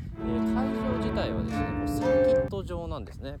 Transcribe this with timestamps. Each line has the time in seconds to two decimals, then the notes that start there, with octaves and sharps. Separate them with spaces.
0.17 F#3 A3 E4
1.48 G#2 D3 A#3
2.01 G3 C#4 G4 C5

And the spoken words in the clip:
えー、会場自体はですねこうサーキット場なんですね。